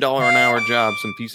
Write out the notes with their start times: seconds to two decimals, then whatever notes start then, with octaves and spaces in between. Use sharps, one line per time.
0.21 F5
0.59 D6